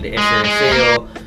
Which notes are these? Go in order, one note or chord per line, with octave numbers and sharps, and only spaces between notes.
G#3
G#3
A#3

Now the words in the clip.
de- ese deseo,